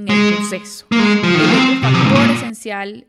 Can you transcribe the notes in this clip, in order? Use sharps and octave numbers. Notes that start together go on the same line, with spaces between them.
G#3
A#3
G#3
F3
D#3
F3
C4
C3
F3
G#2
A#2